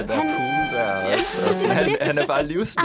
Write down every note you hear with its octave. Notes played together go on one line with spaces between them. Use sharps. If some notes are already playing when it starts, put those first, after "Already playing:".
G5
F#3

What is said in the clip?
den der Han- pool der også. Og sådan, han, han er bare livsleder.